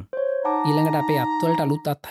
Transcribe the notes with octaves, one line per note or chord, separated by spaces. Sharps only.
C5 C#5
D#4 F#5 A5 A#5 D6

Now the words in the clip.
ඊළඟට අපේ අත්වලට අලුත් අත්